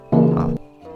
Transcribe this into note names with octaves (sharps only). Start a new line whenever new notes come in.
C#3 E3 A#3